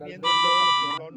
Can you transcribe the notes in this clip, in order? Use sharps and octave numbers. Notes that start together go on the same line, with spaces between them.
B5 D6